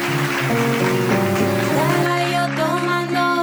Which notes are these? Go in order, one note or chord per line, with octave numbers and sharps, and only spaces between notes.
D#3
D3
C#3
C3
B2 A#3
C3
C3 F#3
B2
A#2 G3
G#2
G#2 G3
A#2
D3 D#4
D3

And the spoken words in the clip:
Estaba yo tomando